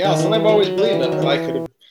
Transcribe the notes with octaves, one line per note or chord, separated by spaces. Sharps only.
D#3
E3
E3
F#3
F#3
G3
F#3
E3
F#3
D#3
E3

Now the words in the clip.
else. And I've always believed that that I could have